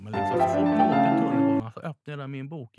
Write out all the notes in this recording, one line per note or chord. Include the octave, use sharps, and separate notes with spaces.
G2 F5 A5
F3
E5 G5
D4
A5
A3
G5
C#3 F5 A5
E3
C#4